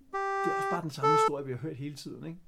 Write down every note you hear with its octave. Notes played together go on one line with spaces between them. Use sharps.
G4
A4